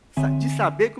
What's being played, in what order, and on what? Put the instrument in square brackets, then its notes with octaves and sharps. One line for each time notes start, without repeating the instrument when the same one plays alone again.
[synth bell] D3 C4 E5 G#5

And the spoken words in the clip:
de saber que